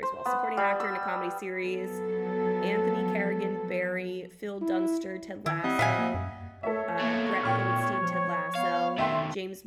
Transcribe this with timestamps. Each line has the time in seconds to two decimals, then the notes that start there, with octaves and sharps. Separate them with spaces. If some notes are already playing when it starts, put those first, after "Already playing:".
0.03 C5
0.26 B3
0.57 G3
0.80 E6
1.63 F3 F#3 B3 A4
4.62 E4
5.46 D#3 E4
5.64 G3 C4 D#5 F#5
5.79 A#2 E5 F5 G#5
5.99 A#3
6.14 F#2
6.63 A3 A4 C#5 E5
7.00 B2 A3 A#3
7.43 A#2 G5 C#6 F6
8.01 F3
8.55 B3 F5
8.99 D#3 A3 E5 G5 C6